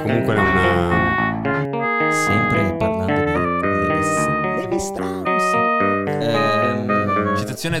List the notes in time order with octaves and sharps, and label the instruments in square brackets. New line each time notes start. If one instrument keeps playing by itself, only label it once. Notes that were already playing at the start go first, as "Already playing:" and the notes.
Already playing: [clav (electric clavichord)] D#3
C3
[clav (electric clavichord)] C2 [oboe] F#4
[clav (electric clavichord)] F3
[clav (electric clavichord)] A1 [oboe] F#4
[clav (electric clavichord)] A1
[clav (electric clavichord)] C#3 [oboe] F4
[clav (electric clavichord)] A#3
[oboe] G#4
[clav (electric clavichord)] D#3
G1
E3
A3
[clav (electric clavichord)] D3 [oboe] A4
[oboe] A4
[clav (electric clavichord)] F2 [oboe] D#5
[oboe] D5
[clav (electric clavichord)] G2 [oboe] D#5
[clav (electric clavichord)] D#3
D2
F#3
G3
F#2
[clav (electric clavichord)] F#3 [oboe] D#5
[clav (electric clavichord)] A#3
G2
D3
[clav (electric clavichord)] G#3 [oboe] D#5
[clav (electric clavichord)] B2
[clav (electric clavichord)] G#2 [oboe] D#5
[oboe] D5
[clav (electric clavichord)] G#2
[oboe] C#5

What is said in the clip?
Comunque è una Sempre parlando di Levis. Levi Strauss. Ehm, Citazione